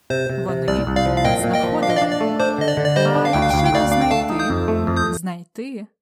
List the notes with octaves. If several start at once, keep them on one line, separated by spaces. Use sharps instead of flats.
C3 C5
C3
C3
C2 D5
C2
D5 F5
F3
F5
A#2 D#5 G5
A#2
D#5 G5
F3
D4 F5
D#5
D5 F5
D4
D5
A3
D4 C5
D3 D#5
D5
D3
D5
G3 C5 D#5
D4
F5
D2 G5
F5
G5
D2 F5
G5
D2 D5 F5
D4 F5
G5
A3 F5 A5
D#4
D#6 G6
F2
A3
F2
D#6 G6